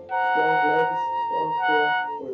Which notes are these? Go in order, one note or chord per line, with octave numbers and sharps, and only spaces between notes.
F#5 A#5
F#5